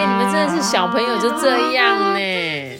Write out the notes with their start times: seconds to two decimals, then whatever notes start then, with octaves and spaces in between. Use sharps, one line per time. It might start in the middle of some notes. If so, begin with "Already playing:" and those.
Already playing: G3
0.45 F3
0.56 G3
0.67 A#3
1.38 D#4
1.44 C4
1.56 D#4
1.78 G4
1.95 G4